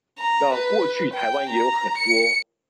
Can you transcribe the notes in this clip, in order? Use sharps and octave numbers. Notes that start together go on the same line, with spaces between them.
A#5
B4
G5
A#5
C#7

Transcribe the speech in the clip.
那过去台湾也有很多。